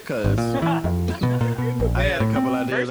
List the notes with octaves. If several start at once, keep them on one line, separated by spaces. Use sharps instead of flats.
G#1
A#2
E3
F2
B2
A#2
B2
A#1
A2
C4